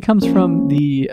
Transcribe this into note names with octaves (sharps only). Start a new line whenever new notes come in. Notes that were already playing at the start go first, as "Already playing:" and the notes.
F3 A#3 C#4